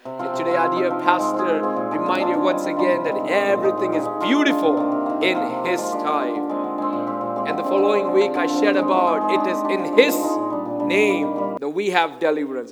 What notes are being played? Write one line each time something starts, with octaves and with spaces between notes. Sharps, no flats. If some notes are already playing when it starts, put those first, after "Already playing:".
C3
F3 C4 F4
C3
F3 C4 F4
F3
C4 D#4
F3
C4 D#4
G#3
C4 F4 G#4
G#3
C4 F4 G#4
A#2
G#3 D4 F4
A#2
G#3 D4 F4
D#3
G3 D4 F4
D#3
G3 D4 F4
C3
D#3 G#3
C3
D#3 G#3
A#2
G#3 D#4 G4
A#2
G#3 D#4 G4
G#3
D4 F4
G#3
D4 F4
C3
D#3 A#3
C3
D#3 A#3
C3
F3 A#3 F4
C3
F3 A#3 F4
G#3
D4 G4
G#3
D4 G4
D3
G#3 C4
D3
G#3 C4
A#2
G#3 C4 G4
A#2
G#3 C4 G4
D3
G#3 C4
D3
G#3 C4
D3
F3 C4
D3
F3 C4
F3
G#3 D#4
F3
G#3 D#4
G#3
D4 G4
G#3
D4 G4
F3
G#3
D#4
F3
G#3 D#4
A#2
G3 D4
A#2
G3 D4
D#3
G3 A#3
D#3
G3 A#3